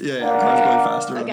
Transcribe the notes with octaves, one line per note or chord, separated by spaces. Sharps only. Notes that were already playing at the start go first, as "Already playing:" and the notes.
D4 A#4 D5 F5 F#5